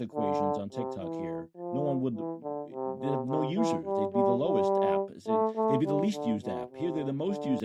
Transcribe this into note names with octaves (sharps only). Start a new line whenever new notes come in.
D3
C3
E3
F3
E3
D3
C3
C3
C3
E3
G3
G3
G3
A3
A3
G3
D3
B2
C3
D3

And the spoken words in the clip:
equations on TikTok here, No one would. They have no users. They'd be the lowest app. They'd be the least used app. Here they're the most used